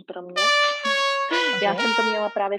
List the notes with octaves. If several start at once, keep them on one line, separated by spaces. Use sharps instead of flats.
D5
C#5
B4
A#4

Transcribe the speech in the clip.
pro mě. Okay. Já jsem to měla právě